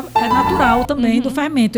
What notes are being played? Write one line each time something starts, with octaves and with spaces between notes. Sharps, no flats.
A3 A5
F#2 B5
F#2 A5
F#5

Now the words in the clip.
é natural também do fermento.